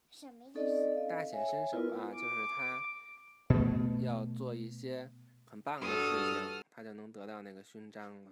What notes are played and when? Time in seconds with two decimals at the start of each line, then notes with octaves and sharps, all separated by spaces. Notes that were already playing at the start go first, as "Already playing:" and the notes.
0.54 C4 C#4 D#4 A4 D5 D#5
0.96 D#5 F5
1.33 C#5 E5 G#5
1.72 B3 E4 F4 A#4 B4
2.15 D6
3.50 B2 A3
5.81 G2 F#4 A4 D#6 F6